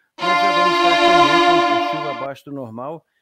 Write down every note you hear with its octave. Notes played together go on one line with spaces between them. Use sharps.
D4 F4